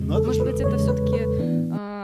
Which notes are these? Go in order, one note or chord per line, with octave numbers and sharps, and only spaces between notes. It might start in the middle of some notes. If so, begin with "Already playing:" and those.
Already playing: E2 C#3 G#3
A4
B4
E2 C#3 G#3 C#5
B4
B4
A2 E3 B3 D4